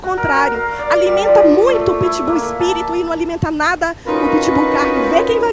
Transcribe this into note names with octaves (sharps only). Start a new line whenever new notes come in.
F#4
A#4
F5
D5
G3
F3
A3
E4
A#3
A5
C#4 D#4 F4 F#4 A#4 B4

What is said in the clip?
contrário. Alimenta muito o pitbull espírito e não alimenta nada o pitbull carne. Vê quem vai